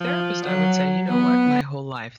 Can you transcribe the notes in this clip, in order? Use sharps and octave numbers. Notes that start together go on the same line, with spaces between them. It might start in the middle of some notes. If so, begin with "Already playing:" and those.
Already playing: F3
F#3
B3